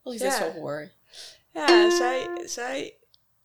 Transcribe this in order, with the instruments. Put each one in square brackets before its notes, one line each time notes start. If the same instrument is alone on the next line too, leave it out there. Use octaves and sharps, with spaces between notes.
[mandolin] F4